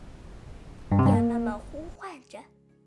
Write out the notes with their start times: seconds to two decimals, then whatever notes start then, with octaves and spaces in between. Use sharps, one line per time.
0.92 G2
0.99 C3
1.06 G2
1.13 A#3